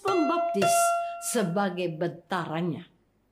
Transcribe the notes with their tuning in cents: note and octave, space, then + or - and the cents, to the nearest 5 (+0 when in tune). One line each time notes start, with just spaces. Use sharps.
F5 -40
F5 -30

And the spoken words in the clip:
Pembaptis sebagai bentaranya.